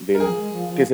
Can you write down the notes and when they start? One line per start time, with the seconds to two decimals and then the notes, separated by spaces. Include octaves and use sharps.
0.15 A#4
0.20 F3 G#4
0.36 G#3
0.52 F3
0.68 F3